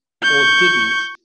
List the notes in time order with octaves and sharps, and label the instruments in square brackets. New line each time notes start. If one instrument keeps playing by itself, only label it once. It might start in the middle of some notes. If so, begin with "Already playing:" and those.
[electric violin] C#6 G6